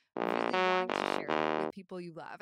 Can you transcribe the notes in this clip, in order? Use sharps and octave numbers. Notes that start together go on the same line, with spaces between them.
A#1
F#3
G1
D#2